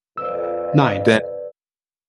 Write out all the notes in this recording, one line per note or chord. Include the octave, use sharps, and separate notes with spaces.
F2 B4 D5 E6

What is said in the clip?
Nein. Denn